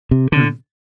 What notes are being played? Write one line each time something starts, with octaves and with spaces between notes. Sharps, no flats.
C3
D3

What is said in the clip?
Hmm.